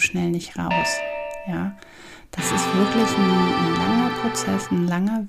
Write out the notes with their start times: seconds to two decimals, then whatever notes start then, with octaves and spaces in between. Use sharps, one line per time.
0.71 D5 E5 A#5
2.39 F2 B2 G4 A4 G5 A5